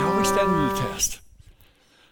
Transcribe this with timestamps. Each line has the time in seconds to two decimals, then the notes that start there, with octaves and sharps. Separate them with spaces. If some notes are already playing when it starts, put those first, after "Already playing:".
Already playing: G3 C4 G4
0.17 A2